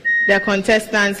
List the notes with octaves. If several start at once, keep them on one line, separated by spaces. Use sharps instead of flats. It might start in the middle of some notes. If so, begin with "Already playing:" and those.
A#6